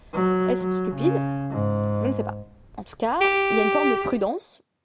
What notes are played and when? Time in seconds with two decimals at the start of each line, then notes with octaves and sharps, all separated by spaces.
0.14 F#3
0.59 F#3
0.96 C#3
1.50 G#2
3.21 G4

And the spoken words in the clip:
Est-ce stupide? Je ne sais pas. En tout cas, il y a une forme de prudence